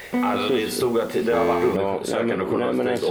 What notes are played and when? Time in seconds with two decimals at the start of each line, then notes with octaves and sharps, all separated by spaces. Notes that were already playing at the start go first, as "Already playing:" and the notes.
0.14 B3
1.31 F2